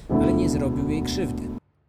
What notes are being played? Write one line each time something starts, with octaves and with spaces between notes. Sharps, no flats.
E1 D2 D3 A3 E4